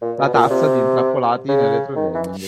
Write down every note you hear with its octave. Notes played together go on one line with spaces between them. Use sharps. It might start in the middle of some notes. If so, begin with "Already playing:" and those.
A#2
B2
A#2
C3
C#3
D#3
E3